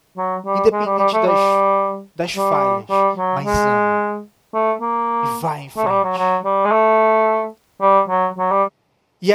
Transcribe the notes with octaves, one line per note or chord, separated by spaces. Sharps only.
F#3
G3
G#3
G3
G3
A3
G3
G3
G3
F#3
G#3
A3
A#3
A3
F#3
G3
F#3
F#3
G3
G#3
A3
G3
F#3
F#3
G3